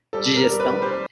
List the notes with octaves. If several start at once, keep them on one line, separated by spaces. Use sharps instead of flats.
G3 A4
G3
A#4
G3
G3 B4
G3 C5